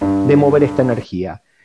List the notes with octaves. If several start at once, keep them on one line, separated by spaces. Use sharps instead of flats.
G2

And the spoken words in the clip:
de mover esta energía.